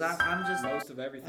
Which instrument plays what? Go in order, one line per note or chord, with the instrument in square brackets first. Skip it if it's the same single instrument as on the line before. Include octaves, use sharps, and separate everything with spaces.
[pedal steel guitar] E6 [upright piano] G6
[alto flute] G5
[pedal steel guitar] C#5 G5 [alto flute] E5